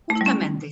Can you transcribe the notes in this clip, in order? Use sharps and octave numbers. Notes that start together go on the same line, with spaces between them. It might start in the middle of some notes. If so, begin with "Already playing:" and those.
A3
E4
G3
C#4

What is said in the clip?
justamente